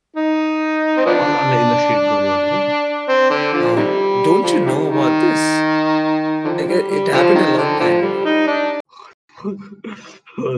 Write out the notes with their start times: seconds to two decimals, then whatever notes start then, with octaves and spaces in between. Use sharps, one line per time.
0.16 D#4
0.97 C4
1.06 F3 B3 D4
3.09 C4
3.30 D3
3.53 D3 F3
3.76 C3 D#3 G3
4.43 D3 F3
4.66 C3 D#3 G3
4.88 D#3
6.44 D3 F3
6.67 G3
6.90 G3
7.13 D3 F3
7.35 D#3
7.57 D3
7.80 D3 F3
8.02 G3
8.25 D#4
8.47 D4